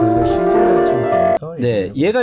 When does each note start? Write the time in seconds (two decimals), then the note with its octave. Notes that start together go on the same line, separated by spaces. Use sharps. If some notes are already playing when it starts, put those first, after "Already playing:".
Already playing: G3 E4 F4 G4
0.21 A4
0.30 G4
0.38 F4
0.46 G4
0.54 A#3 D4 F4 A4
0.65 C#5
0.76 D5
0.87 E5
0.96 F5
1.03 E5
1.12 D5
1.20 C#5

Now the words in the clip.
저희가 CG를 좀 보면서 네, 얘기해 얘가.